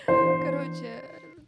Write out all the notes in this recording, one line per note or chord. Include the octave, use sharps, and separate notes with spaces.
E3 B3 D4 C5